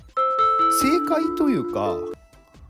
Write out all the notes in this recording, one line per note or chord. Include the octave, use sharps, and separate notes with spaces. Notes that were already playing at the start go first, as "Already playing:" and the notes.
C5 E6
A4 E6
E4 E6
D4
D4
F4
F4
F4
A4